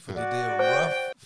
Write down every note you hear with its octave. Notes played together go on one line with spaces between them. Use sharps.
F#4 D5
C5 G5